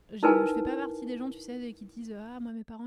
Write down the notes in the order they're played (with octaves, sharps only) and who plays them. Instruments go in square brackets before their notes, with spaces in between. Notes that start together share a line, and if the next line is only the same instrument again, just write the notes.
[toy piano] D#4 E4 A#4 B4 G#5 A5